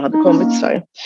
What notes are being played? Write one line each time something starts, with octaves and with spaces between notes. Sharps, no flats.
D#4
C#4
A#3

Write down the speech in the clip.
hade kommit till Sverige.